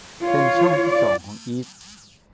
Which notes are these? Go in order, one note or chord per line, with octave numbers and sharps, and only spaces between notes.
F4 C#5
D5